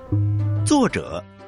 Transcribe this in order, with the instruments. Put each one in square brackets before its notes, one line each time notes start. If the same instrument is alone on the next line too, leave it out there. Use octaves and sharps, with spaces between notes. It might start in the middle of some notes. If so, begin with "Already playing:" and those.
[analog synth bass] G#2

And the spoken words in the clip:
作者：